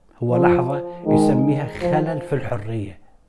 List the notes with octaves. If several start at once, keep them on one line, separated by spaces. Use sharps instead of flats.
F3
D#3 G#3
F3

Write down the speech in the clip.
هو لحظة يسميها خلل في الحرية